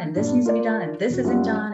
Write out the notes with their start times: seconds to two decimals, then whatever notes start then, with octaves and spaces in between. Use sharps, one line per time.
0.16 G2 A#2 D4
0.46 F4 A#4 D5
1.10 E1 F#4
1.24 F#2 G3 F4 F#5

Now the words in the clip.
and this needs to be done and this isn't done.